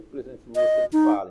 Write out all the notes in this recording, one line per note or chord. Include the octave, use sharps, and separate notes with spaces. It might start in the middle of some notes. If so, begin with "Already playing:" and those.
D#5
D#4